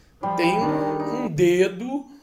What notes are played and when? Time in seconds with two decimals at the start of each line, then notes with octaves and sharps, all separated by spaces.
0.23 F3 G3
0.43 G3
0.61 D#3 D4
0.81 G3
1.00 D#4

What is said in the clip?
tem um dedo